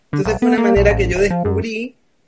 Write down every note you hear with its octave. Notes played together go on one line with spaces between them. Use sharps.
D3
B1
B3
A#3
B1
A1
D1
F3
F#2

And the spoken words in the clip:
Entonces fue una manera que yo descubrí